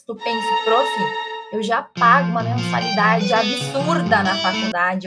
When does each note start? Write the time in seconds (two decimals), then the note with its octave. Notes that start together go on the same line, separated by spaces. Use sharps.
0.21 A4 A#5
1.97 F3
2.40 A#2
2.58 F3
2.82 G5
2.99 F3
3.21 B4
3.36 B3
3.61 C#3
3.80 F3
4.06 G2
4.25 E4
4.53 A3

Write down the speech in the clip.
tu pense, prof, eu já pago uma mensalidade absurda na faculdade,